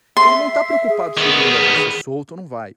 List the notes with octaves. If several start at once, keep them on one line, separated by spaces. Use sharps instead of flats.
E5 C6
G#4
D#3 B3